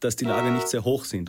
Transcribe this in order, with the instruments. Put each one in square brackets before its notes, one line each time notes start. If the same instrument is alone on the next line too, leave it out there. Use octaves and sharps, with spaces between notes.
[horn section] F#4 A#4 E5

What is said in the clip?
dass die Lager nicht sehr hoch sind.